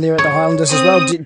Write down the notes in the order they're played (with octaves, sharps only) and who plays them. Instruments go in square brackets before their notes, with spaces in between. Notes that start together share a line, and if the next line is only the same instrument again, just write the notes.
[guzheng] C#5
[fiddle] C4 [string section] D#6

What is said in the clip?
there at the Highlanders as well. Do,